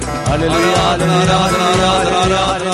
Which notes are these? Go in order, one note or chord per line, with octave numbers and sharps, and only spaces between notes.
D3
A3 E4
E3
A3 E4
A2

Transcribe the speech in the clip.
hallelujah ആരാധന ആരാധന ആരാധന ആരാധന